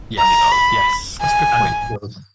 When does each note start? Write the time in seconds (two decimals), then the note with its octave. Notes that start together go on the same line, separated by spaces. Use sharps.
0.18 A#5
0.51 B5
1.20 G#5